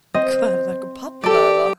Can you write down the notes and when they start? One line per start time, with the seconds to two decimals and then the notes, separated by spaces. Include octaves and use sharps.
0.14 C4 D#5
1.24 G4 A4 D5